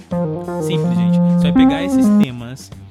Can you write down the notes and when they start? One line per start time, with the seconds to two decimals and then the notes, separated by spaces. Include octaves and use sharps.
0.12 F3
0.25 D#3
0.36 F3
0.48 F3
0.60 D#3
0.72 D#3
0.84 F3
0.96 F3
1.55 C4
1.68 C#4
1.80 C#4
1.92 C4
2.04 G#3